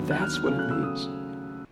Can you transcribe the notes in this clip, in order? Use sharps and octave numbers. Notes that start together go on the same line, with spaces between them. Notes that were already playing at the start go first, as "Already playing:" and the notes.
Already playing: D#2 D3 F#3 B3
F#6
F6
F6
C#3 F#3 A3 C#4 F6
F#6
E6
D#6